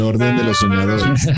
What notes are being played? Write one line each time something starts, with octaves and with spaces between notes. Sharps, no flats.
G#3
D5
A#3
F#3
F#4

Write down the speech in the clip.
orden de los soñadores,